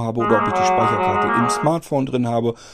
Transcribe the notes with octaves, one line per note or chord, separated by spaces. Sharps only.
G#3
A#3
G#3
F#3
G#3
F#3
G#3
A#3
G#3